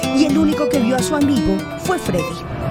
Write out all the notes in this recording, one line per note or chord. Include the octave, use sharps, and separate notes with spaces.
C4
G3
B4
G3
F#3
G#2
D#4
D4
A3
C#3
C5